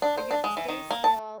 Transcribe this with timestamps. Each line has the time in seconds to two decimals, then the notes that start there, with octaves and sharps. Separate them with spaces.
0.02 D4
0.17 C5
0.31 D4
0.44 G#3
0.57 E3
0.68 D#3
0.91 A#3
1.04 A5